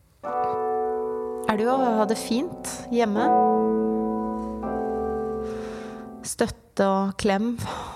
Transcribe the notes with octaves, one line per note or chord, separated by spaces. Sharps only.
B3 F#4 A4 D5
B2 F#3 C4
A2 F#3 B3
B2 A3 C4 G4